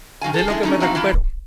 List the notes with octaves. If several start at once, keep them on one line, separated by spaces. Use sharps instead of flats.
D#3 F#3 F5 G#5
G#4 A4
G#3 E4 G#4
C#4 D#4 E4
A2 C4 D#4 F#4 F5
E3 E4 F4